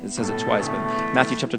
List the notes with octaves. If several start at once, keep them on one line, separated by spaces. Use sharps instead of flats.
G2
A2 A4
B2
B2
D3 A3
E3